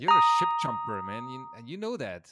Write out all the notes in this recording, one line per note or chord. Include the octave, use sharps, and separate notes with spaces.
A#5 D#6